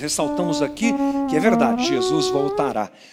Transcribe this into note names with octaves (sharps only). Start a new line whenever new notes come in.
D4
C#4
C#4
C#4
C4
A#3
B3
F4
F#4
G4
G#4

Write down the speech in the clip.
Ressaltamos aqui que é verdade, Jesus voltará.